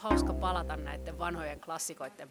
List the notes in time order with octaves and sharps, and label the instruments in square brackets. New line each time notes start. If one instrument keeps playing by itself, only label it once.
[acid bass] C2 [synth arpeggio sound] C#4 D#4 F4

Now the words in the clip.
hauska palata näiden vanhojen klassikoiden